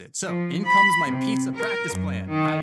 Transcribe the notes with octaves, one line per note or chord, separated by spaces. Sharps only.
F3
B5
C3
A#4
F#2
D#3